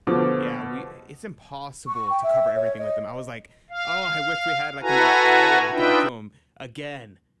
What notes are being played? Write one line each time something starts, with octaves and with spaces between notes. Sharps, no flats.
B2 D3 F3 A3 D6
C#6
G5
E5
C#5
D#5
F5
E4 F#4 A4 B4 G#5 A#5
D4 D#4 F4 B4 E5 G5